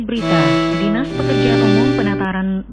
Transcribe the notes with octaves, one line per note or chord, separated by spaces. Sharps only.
E3 E4 C#5
B2 D4 G4